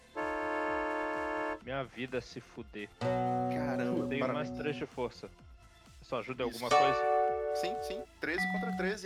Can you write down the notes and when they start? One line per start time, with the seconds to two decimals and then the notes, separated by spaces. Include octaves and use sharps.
0.16 D#4 F4 A4 C#5
3.01 B2 F#3
6.71 F#4 A4 D5
8.38 F#3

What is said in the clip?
Minha vida se fuder. Caramba, Tenho mais 3 de força. Isso ajuda em alguma coisa? Sim, sim. 13 contra 13